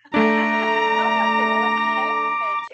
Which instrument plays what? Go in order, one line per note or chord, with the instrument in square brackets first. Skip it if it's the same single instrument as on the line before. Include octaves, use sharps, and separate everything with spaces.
[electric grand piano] A3 D4 [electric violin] A#5 [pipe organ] D6